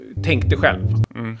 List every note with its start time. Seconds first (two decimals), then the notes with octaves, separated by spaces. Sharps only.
0.17 G2
0.42 E2
0.49 F#2
0.83 A2